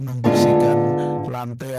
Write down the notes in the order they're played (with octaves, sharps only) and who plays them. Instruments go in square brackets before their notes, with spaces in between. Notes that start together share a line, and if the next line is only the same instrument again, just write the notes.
[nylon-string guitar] G#2 D3 G#3 B3 D4 F4